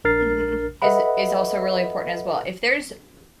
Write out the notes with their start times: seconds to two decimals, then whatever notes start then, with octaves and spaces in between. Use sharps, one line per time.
0.04 A#1 D4 A#4 F6 A6 C7
0.82 A4 B4 D#5 E5 F#5 B5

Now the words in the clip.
Mm-hmm. is is also really important as well. If there's